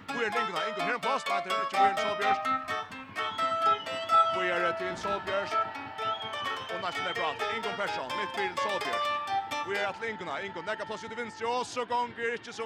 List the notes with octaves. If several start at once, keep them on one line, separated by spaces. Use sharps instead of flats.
C#4 G#5
F4 A4
A3 D#5
C#4 F4
A3 D5
C#4 F4
A3 C#5
C4 D#4 G4 D5
A3 D#5
C4 D#4 G4
C4
D#4 F#4 A4
C4
D#4 F#4 A4
C4 E5
E4 G#4
C4 E5
E4 G#4 E5
C#4
E4 G#4
C#4
E4 G#4
C#4 D#5
E4 A4
C#4
E4 A4
A3
D5
C#4 F#4 A4 C#5
C5
A3
C#4 F#4 A4
A#3 A#4
D#4 G#4 A4
A#3 A#4
D#4 G#4
D4 C5
F4
G#4
D4 C#5
D5
G#4 D#5
F4
D5
D4
G4
D4 D5
G4 B4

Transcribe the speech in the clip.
Weird är till Inguna. Ingun här en plats. Nej, det är inte Weird är Solbjörn. Vi till Solbjörn. Och nästan Lebrat. Ingun Persson mitt fyra Solbjörn. Vi är att Linguna, Ingo nägga plats ut i vinst och så gånger inte så